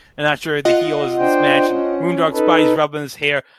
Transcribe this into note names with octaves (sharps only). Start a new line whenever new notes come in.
F4 D#5 F#5
D4 C5 G5
C#4
D#4 A4 B4